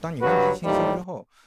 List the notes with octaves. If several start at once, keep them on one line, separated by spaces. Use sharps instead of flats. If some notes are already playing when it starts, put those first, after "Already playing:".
G2 F#3 F#4 B4
D#2 A2 D#3 F3 G3